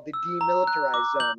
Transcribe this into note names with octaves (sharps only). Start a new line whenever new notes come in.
E6
A#5
F#6
D6
G6 F#7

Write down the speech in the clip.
the demilitarized zone,